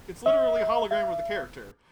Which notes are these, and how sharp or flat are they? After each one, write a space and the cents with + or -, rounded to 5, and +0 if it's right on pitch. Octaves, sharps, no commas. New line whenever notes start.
E5 -35
E5 +40